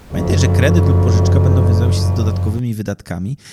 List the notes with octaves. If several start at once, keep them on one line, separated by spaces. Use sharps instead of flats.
F#1 F2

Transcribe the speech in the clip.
Pamiętaj, że kredyt lub pożyczka będą wiązały się z dodatkowymi wydatkami